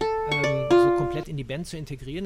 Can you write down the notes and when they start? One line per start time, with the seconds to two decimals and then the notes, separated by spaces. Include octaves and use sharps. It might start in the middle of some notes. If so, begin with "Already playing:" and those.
0.01 A4
0.31 C#6
0.44 D5
0.71 F4